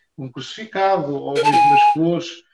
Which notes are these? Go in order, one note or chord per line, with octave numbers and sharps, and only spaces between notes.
A#4
A5
G#5